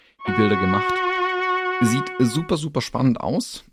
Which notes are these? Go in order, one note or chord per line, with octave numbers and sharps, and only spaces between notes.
F#4 C#6